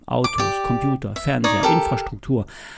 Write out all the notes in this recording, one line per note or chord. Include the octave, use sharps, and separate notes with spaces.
D6
G4 D5
E5
D#4 C#5 D5
G4 A4 A#4